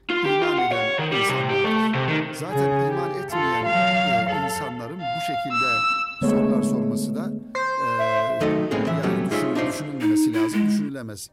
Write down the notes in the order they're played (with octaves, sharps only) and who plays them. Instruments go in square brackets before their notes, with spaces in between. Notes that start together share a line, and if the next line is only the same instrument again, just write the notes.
[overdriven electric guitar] F4
G4
F4
F#5
C#5
D#3
G3
C3
G4
A3
C3
D#3
[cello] C#3 G#4
G4
F4 A4
F#3 F5
A4
[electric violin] F5
E6
[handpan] D3 G#3 A3 B3 C#5
[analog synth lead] C5
[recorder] E5
[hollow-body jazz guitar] D#3 F#3 A3 D#4 A4 D#5
A2 G#3 A#3 C4 C#4 G#4
E3 F3 E5
F#3 G3 A3 B3 C#4 G4
D#4 F4 G#4 C5 C#5 E5
D4 D#4 F4 A#4 C5 C#5
[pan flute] D#4
E4
G#3